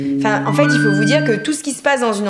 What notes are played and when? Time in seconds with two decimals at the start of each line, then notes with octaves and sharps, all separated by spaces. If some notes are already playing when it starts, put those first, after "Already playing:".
Already playing: C#3
0.44 D3 B5
0.54 D6
0.64 F#6
0.72 G6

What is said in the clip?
Enfin, en fait, il faut vous dire que tout ce qui se passe dans une